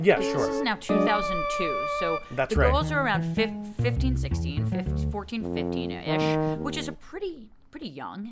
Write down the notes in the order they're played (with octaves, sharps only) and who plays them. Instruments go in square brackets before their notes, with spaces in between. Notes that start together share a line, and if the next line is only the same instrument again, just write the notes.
[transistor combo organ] C#4 A4
F#3 G#3 D4 D5 D#5
D5 D6
[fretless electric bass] D2
D#3
E3
G#3
A#2
C2
E2
A2
F#3
D2
[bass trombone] F2
D#3
D#2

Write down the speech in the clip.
Yeah, because sure. This is now 2002. So That's the right. girls are around 15, 16, 15, 14, 15 ish, which is a pretty pretty young.